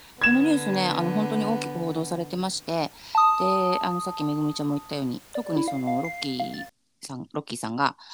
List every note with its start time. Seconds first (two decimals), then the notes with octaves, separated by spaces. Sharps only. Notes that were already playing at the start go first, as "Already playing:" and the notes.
0.22 D3 B3 G#6 E7
3.15 A5 D#6
5.35 D5
5.57 E4
5.68 F5
5.87 F5
6.04 C7
6.40 F5
6.54 A6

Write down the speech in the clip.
このニュースね、あの本当に大きく報道されてまして、で、あのさっきめぐみちゃんも言ったように、特にそのロッキーさん、ロッキーさんが